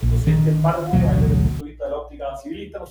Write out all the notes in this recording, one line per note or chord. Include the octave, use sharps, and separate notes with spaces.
A#1
D#3 D4
A1 D2 B2 F#3